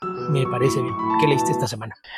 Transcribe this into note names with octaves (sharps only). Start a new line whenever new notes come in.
F#3 E6
B2
F#3
F#3 C#6
A2
A2
A2 C#6
A2 B5
A5
A2
B2 A5
F#3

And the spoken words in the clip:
Me parece bien. ¿Qué leíste esta semana?